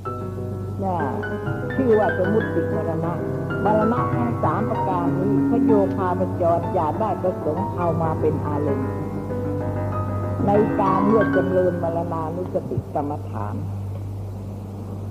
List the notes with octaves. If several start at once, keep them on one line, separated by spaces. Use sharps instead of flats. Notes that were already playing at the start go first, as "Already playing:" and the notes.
B2 E6
F#3
B2
F#3
F#3
A3
G#3 G6
G#3
F#6
G#3
C2 F6
B3
A6
G#3
B3 A6
F#6
B3 G6
E3 F#6
G2 G#6
B3
G#3
E3
F#1
C3
E3
C3 F6
E2 F6
B3 E6
C2 C#6
C2
C2
C2
B3
F#1 A#5
C#3
C#3
C#3
C#3
F#3
F#3 A5
B2
F#3
A3
B1
B1
A3 A5
A2
A#1
F#3
A3
A2
E2 A#5
C3
D6
E1
E2
C3
C3
G2
G#3
G2
D#3
G2
B3
D3
F2
F2
F2 D#6
F2
F2
C#3
E2
E3
E3 C#6
B5
C#3 C6
C#6
E2 G6
C3 F#6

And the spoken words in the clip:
เนี่ยชื่อว่าสมุติมรณะมรณะทั้งสามประการนี้พระโยคาปจรอย่าได้ประสงค์เอามาเป็นอารมณ์ในการเมื่อจำเริญมรณานุสติกรรมฐาน